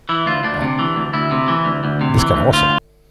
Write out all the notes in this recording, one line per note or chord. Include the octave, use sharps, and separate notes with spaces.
E3 E4
D2 F4
D2 D4
C3
E3
D2
D2 E4
C3
E3
D2
D2
C3
E3
D2
D2 F4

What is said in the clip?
ja, det ska vara så.